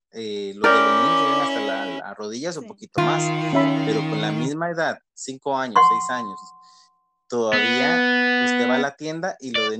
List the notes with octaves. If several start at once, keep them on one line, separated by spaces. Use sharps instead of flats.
C#4 E4 A#4 D5 G5 D6
D#3 F4
C#4 E5 B5
F#5 C6 C#6
B3
D5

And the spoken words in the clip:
eh, los de los niños llegan hasta las rodillas o un poquito más, pero con la misma edad, cinco años, seis años, todavía usted va a la tienda y lo de